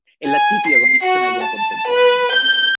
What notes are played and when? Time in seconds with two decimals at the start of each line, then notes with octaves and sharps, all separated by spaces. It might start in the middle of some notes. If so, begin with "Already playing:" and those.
0.29 G#5
0.69 C7
1.05 F#4
1.44 A5
1.92 B4
2.35 G6